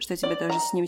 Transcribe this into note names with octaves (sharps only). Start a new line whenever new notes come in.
D5
A#5